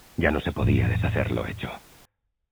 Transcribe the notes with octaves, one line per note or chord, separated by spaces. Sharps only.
A1 F2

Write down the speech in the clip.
ya no se podía deshacer lo hecho.